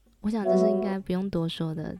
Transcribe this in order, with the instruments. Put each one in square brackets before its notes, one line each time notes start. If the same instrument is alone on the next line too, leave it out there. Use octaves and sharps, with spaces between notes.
[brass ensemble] F#3 B3 F#4 C#5 E5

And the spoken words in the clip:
我想这是应该不用多说的。